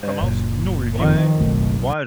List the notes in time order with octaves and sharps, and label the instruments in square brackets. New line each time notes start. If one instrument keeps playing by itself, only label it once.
[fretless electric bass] F#1 A#2
[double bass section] F2 D#3
[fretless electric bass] F#1 A3 [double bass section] B1